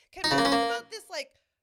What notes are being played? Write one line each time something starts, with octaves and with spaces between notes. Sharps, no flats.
D#4
C#3
A#3
C#4
A#3